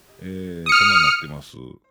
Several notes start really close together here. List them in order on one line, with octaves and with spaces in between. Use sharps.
D#6 C#7 F6